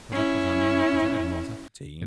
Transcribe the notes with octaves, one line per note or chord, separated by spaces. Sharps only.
C#4 E4